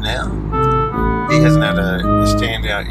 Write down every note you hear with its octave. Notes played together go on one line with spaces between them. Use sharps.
G#1
C3 A4
A1 B3
D#3 D5
F2
G#2 D#5